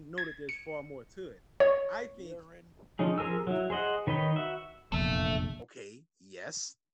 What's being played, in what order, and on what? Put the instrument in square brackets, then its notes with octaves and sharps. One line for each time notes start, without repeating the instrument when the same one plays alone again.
[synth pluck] G#6
C#7
C#5
[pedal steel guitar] D3 F3 C#4 D#4 G#4
F3 G#4 A#4 G#5 E6
F#3 E4
G#4 C5 D#5 F#5
D#3 B4 C#5 D#5 G5
F#4 E5
[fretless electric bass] F1 A#1 E2 [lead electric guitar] A4 E5